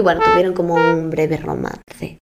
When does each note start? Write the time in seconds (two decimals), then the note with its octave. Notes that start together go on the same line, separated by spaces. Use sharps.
0.19 A4
0.75 A#4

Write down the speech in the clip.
bueno, tuvieron como un breve romance,